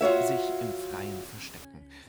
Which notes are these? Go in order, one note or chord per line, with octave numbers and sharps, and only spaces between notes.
F4 F#4 C#5 E5